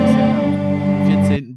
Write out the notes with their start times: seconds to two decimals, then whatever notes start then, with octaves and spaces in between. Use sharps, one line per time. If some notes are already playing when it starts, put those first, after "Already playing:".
Already playing: F#2 D3 A3 C4 D5
0.40 G2 D3 G3 D4